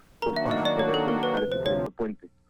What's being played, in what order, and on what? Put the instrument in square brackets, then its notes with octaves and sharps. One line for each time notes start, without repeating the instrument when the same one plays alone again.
[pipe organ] D#3 F#3 A#3 D4 F#4 [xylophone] A#4 A#5
[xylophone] E5
D#5
D5
C#5
A4
A#4
B4
[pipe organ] D2 C3 F3 [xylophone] B4
[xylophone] C5
C#5